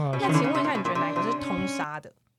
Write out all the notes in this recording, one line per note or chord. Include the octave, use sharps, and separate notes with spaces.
B2 C#4
C3
D#3
D3 E3
C#3
C3
A#2
B2
A#2
C3 D4
C3
C#4